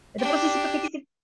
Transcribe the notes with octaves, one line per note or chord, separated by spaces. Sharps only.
D4 G4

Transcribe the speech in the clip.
Это просто, если вы хотите,